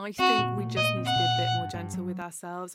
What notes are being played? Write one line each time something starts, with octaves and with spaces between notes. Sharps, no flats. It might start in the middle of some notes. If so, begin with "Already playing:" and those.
C4 F#4
A#2
A3
A#2 D#5
C4
F#5
A#2
G2
G2
G2
F#3